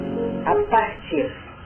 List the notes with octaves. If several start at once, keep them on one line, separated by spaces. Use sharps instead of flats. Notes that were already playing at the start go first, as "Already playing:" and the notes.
Already playing: F#1 F2 C#3 F#3
A#4
G#4